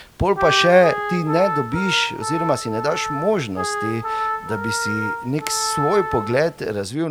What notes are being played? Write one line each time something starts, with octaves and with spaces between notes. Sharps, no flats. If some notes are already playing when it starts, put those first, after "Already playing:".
G4
G#4
A4
A#4
A4
A4
G#4
A4
A#4
A4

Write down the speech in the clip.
pol pa še ti ne dobiš, oziroma si ne daš možnosti, da bi si nek svoj pogled razvil